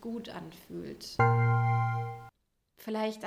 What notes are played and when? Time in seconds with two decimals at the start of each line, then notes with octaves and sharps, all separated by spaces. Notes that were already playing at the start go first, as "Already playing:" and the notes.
1.19 A#2 A#4 G5 C6 F6 C7